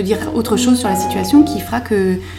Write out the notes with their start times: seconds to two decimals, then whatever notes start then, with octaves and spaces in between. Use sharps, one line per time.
0.11 D#4
0.45 B3
0.85 G1 F#3 B3 G#5
1.35 A1 G4 F5